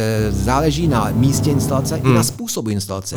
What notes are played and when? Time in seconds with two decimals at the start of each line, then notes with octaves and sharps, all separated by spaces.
0.14 C2
0.78 G1 D#2 G#2 C3 A3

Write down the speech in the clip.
záleží na místě instalace mm. i na hmm. způsobu instalace.